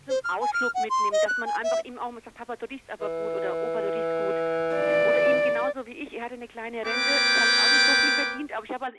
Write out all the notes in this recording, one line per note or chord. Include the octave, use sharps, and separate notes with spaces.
C5
F6
G#5
F6
F#5
C6
D#5
F#6
G#5
E5
E3
D5
A#3 C4 B4 C#5 G5 D6